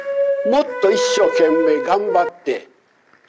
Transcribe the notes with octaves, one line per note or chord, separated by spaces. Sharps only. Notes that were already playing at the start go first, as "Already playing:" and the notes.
Already playing: C#5
B4
A#4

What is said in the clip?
もっと一生懸命頑張って